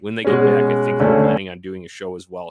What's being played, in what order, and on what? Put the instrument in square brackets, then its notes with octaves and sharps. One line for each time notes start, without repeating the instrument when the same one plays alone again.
[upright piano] B2 G#3 C#4
D2 D3 A3 C#4